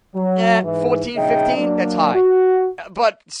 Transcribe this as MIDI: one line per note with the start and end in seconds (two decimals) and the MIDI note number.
0.15 0.59 54
0.63 1.02 44
0.63 1.02 52
1.16 1.55 34
1.16 1.55 49
1.16 1.55 63
1.16 1.55 75
1.16 1.55 76
1.16 1.55 79
1.56 2.12 54
1.56 2.12 58
1.56 2.12 62
2.14 2.66 66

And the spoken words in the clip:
eh, 14, 15, that's high. But